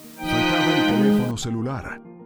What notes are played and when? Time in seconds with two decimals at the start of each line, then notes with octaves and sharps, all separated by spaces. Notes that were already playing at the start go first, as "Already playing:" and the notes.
0.18 F3 D#4 G5 D#6 F#6 B6
0.79 G#3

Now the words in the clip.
Faltaba el teléfono celular,